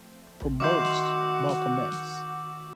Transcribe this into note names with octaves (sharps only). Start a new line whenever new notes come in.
D#3 F#4 E5 C6 D6 E6 G6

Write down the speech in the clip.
promotes Malcolm X.